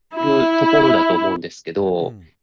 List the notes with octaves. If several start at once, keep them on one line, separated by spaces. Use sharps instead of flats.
E4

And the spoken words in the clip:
るところだと思うんですけど、うん。